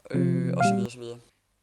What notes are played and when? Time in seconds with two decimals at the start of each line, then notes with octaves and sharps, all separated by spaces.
0.14 C3 F3
0.60 A#2 G3 F5